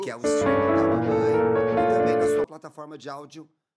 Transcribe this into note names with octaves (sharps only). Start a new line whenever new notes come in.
A3 D4
G2 D4
C#4
G2
E4
E3
A#2
A3 A4
A3
A#4
A#2
A3 C#5
A3 F4
A3
D4
A3
A3 D4